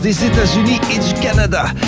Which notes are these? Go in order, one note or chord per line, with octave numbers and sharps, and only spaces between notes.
A#1 G#2 D#3 F#3 A#3 C#4
G#1 G#2 F3
D#2 D#3 F#3 G#4 C5